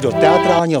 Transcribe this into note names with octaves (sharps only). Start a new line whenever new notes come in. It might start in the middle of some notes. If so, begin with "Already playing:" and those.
Already playing: G2 E3 G3
E4 G4